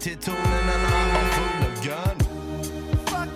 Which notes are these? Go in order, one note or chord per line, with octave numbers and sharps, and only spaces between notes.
F3 F#3 A4 A5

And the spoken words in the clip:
till tonerna av Fool Fuck